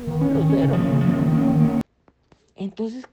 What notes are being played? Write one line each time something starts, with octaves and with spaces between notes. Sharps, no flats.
D#3
C#4
D#3
C#4
C#3
F3 A#3 C#4
C#3
F3 A#3 C#4
D#3
A#3 C#4
D#3
A#3 C#4